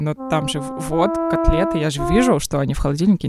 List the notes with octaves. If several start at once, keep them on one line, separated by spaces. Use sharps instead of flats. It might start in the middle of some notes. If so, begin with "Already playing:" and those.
C4
C4
E4
F4